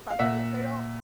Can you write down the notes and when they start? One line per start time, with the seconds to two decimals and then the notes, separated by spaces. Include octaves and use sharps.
0.10 F5
0.19 A#2 E5 F#5